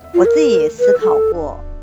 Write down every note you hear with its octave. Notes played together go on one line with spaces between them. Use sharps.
F4
A#4
B4
A4